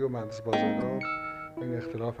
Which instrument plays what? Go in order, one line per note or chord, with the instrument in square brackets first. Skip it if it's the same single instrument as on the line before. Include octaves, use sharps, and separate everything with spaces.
[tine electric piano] C#5
[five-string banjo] D#3 [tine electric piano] G#3 A#3 C4
[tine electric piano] G3 C4
E6 F6 C#7
E4 B4